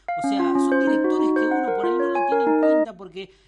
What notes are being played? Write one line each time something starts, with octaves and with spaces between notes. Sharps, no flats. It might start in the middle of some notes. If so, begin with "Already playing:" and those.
F5
C#4
F4
C#4
C5
D#4
F#4
D#4
C5
F#5
A#4
F4
C#5
G#5
A#4
D#4
D#5